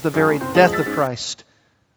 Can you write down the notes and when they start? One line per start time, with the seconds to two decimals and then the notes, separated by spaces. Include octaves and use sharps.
0.14 F#2 G#4 F5 G#5
0.29 D2 C#4
0.41 F#1 C4 C5 C6
0.55 D2 F3 G#3 G#4 A#6 F#7
0.72 E6 A6 B6
0.86 G#2 C#4